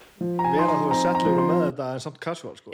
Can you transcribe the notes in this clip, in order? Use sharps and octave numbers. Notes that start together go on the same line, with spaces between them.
F3
A#5
G#5
D#4 C6
A#5
C4 A#5
A#5
F3
C6